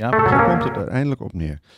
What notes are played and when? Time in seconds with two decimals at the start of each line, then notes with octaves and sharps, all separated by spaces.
0.13 A3
0.19 A4
0.26 F#3
0.32 C#4
0.39 A#3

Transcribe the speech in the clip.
Ja, precies. Daar komt het uiteindelijk op neer.